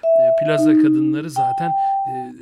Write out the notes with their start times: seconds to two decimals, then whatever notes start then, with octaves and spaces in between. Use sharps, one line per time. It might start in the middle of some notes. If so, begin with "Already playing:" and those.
0.03 E5
0.59 D#4
1.36 G5